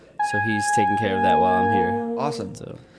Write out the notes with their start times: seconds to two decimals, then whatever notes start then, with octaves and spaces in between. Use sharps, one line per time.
0.19 G#5
1.03 A#3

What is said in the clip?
so he's taking care of that while I'm here. Awesome. So,